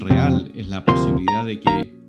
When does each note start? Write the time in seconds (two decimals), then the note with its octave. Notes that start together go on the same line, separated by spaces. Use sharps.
0.11 F2 C3
0.88 D2 C3 F3 A#3 C6
1.28 A#5
1.67 D#3 A#3 A#5